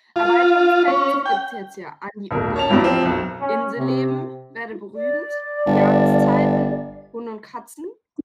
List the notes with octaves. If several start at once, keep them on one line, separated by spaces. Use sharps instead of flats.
F4
C#4
G5
D#1 B1 A#4
C#5 A5 F7
E2 G2 F#3 G3
F3 C4
B1 F#2
C#4
C3
D5
G1